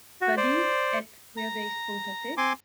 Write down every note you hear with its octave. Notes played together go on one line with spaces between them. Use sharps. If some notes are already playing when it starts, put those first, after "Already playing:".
F#4
C5 D5
A#5
C4 G#5 C6 D6